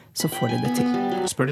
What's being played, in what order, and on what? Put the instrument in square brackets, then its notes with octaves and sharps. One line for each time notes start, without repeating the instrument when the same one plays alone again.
[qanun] B5
G5
G#5
B3
B3
G3
F#3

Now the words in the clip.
så får de det til. Spør